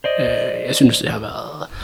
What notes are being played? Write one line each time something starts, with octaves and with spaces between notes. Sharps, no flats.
C5 D5 D#5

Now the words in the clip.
Øh, jeg synes, det har været...